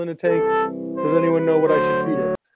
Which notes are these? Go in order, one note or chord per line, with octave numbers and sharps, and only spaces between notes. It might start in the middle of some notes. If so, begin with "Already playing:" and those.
C2 C3 E3 A4
C5
B4
D2 D3 F#3 A3 C5
C#5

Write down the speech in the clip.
in a tank. Does anyone know what I should feed it?